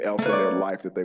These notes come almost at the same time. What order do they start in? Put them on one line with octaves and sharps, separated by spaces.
A3 A#3 B4 C#5 D5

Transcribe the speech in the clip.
else in their life that they